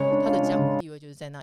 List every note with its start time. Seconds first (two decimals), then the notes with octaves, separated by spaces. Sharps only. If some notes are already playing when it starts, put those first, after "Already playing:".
Already playing: C#3 G#3 C#5
0.11 D4
0.26 F4
0.43 G#3
0.59 C#3